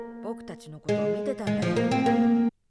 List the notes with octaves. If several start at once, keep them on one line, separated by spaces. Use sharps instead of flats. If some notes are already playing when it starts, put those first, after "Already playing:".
Already playing: A#3
G#3
G#3
F3
A#3
C4
A#3